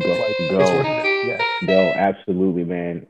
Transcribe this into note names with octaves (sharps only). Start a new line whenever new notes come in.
C5
G#4
D#4
G4
A#4
E5